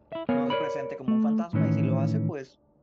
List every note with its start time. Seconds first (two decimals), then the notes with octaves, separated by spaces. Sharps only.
0.12 E4 E5
0.29 B3 A#4 C#5 F5 G#5
0.50 A#4 B4 C#5 D5 B5
1.08 A3
1.53 A2 D#3 E3 C#4